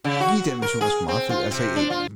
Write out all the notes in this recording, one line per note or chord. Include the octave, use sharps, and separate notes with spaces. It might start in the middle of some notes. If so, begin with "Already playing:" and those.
C#3
F#4
A#4
G#4
C4
F4
C3
D4
F4